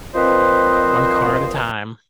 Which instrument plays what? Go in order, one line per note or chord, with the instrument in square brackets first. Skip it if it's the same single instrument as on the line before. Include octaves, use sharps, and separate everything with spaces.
[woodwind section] A#2 F3 C4 B4 C5 D#5